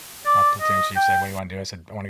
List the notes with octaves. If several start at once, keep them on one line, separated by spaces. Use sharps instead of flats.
D5
D#5
G5